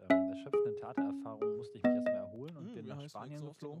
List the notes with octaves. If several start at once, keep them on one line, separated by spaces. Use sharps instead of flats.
C#4 E5
G#4
C#4
G#4
B3 D#5
D#5